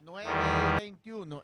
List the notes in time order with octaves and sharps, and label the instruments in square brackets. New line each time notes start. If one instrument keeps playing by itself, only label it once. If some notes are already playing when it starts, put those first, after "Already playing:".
[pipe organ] E2 D#3 G3